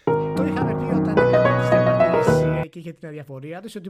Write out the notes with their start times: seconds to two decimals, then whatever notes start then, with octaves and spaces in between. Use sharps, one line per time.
0.07 G#1 A#4
0.35 F#2 D#3
0.62 G#1
0.89 F#2 D#3
1.17 B1 B4
1.33 D#5
1.44 B2 C#5
1.72 B1 D#5
1.86 D#5
1.99 B2 E5
2.14 A#4
2.27 D#2 B4